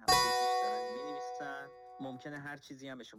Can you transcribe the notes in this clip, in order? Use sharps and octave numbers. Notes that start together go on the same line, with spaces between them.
F#4 B4